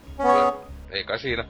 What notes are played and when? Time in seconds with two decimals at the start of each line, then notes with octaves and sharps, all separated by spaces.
0.19 C#4
0.24 B3
0.28 C#5
0.33 G#4